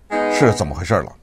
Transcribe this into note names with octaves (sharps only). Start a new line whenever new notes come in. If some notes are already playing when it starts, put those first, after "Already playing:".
G#3 B3 D#4